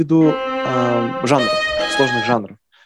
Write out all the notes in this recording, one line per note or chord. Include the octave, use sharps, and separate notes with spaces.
C4
D#5
G#5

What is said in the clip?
виду э, жанров, сложных жанров.